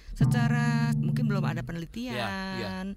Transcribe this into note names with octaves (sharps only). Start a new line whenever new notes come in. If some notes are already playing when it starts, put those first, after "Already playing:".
B2 D3 A3 A#3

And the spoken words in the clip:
secara mungkin belum ada penelitian, yeah, yeah.